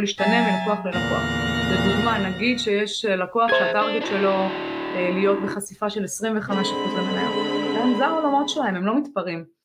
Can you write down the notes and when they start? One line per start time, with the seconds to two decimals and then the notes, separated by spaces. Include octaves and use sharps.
0.18 F#3 E5 G#5 A#5 A6
0.92 E2 A#2 D3 F5 F#6 A#6
3.49 G#4 C5 E5 G#6
3.81 D4
4.01 D4 E4 F#4
6.50 D3 G#3 C4 B5